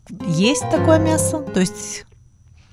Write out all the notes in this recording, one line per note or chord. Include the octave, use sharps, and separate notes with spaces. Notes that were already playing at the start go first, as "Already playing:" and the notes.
C4
B4
A#2 G5
G2 E3 C#4 F4 C5
G#3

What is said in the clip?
есть такое мясо? То есть,